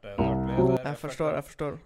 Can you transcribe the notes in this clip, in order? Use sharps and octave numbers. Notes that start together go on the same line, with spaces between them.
C2
C3 F#3